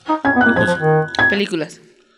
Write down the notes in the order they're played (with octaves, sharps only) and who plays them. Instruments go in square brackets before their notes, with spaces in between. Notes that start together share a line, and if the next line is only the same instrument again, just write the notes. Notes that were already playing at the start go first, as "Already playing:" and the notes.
[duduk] D#4
[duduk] C#4 [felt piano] G#6
[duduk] B3
[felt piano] F#6
[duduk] A#3
[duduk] F3 [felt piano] G#6
[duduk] F3
D#3
[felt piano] G#6